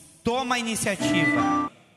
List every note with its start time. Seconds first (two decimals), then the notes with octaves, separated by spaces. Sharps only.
1.00 B2 D4 D#4 E5
1.36 F2 F5 G5 D6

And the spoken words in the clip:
toma a iniciativa,